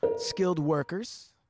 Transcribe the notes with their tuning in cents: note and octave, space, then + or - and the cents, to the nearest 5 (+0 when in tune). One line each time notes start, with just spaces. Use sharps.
A#4 +30